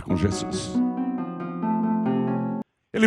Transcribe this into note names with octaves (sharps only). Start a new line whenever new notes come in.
D#4
F#3
F#3
B3
C4
F3
F3
A3
A3
C3
C#4